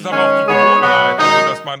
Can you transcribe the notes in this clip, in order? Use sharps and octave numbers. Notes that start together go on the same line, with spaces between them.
D#3 G#3 C#4
G#3 B3 G#4 C#5
B2 F#3 B3 F#4 B4
F#2 D#3 G#3 D#4